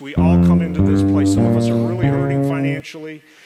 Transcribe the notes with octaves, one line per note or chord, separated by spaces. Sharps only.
F2
G2
A#2
C#3